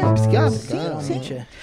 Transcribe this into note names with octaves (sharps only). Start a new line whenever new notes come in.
A2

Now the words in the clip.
Uma psiquiátrica. Sim, né? Realmente é.